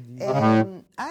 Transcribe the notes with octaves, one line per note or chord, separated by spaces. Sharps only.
C3
C#3
A2